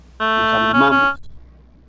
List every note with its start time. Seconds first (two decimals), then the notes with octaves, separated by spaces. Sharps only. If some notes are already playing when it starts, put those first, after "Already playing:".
0.20 A3
0.73 C#4
0.90 C#4